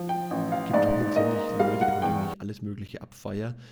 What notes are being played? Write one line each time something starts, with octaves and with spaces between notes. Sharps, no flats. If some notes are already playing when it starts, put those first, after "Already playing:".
Already playing: F3
G5
A1
F5
G#2 D5
A#3 D#5
G3 F5
F#5
E2 G5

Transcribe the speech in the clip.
gibt hundertprozentig Leute, von denen ich alles Mögliche abfeier.